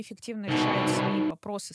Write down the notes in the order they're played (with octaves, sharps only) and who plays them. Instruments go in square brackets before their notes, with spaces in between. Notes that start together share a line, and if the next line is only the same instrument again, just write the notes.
[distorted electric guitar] C2 B2 [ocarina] D#4